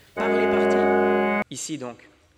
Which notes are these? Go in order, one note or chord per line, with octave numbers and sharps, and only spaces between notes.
F#2 G#3 F#5